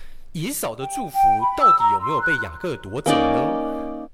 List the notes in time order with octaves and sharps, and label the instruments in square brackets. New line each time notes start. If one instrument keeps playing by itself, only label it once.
[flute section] G5
G5
B5
E6
A#5
C6
F#6
[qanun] A#3 C#4 D#4 D5